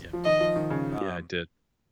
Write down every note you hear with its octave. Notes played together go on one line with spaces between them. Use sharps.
F3
D#3 D#5
F3
D#3
C#3